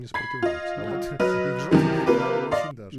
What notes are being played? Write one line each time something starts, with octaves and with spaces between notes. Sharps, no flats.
B5 G#6 C7
F4 D#5
F#3 B4 D#5 F6
F#2 C3 D#3 E3
C3 A#3 F4 B4 D6
D5 D#5 F5 C6